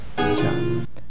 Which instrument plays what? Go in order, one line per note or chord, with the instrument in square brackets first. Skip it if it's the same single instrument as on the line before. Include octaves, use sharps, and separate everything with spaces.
[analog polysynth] G#1 D#4 G5 [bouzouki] B3 G#4
[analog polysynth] A#2 C#3 E3 [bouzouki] F4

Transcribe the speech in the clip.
等一下，